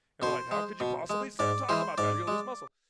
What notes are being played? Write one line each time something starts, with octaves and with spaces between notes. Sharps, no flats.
B2 C5
G#3
B2
G#3
G#2 D5
E3 G#3 C5
G#2 D5
G#3